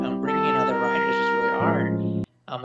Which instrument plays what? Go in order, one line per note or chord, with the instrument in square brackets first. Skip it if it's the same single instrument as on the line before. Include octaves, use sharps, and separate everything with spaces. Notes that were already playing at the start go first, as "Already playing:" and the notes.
Already playing: [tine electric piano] G3 C4 E4 G4
[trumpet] A4
A#4
[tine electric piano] A2 F3 G#3 C#4 F4